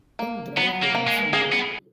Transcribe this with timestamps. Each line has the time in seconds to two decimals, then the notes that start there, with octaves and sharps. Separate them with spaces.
0.19 A#3
0.57 F#3 B3
0.83 A#3
0.95 A#3
1.07 G#3
1.33 A#3 G#4
1.52 B3